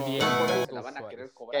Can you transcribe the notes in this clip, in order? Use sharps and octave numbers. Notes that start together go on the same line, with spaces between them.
B2 A3 E4 F#5
G#5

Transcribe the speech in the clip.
bien juegan, se la van a querer cobrar.